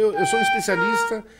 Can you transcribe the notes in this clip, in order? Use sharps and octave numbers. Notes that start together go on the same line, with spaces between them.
G5
A#4